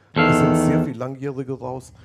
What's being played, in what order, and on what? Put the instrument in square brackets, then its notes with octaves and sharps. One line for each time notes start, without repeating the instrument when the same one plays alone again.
[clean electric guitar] E2 A4 F5 [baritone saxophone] D#3